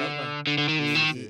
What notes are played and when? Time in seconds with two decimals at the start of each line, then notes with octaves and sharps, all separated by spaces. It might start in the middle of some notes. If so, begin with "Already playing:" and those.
Already playing: D3
0.47 D3
0.58 D3
0.68 D#3
0.79 D3
0.95 D#3